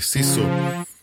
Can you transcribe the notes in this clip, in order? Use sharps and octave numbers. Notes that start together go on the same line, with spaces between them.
C#3 F3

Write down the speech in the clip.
סיסו,